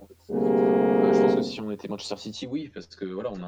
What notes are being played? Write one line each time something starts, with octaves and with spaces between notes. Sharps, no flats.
D2 C3 G3 A#3 G#4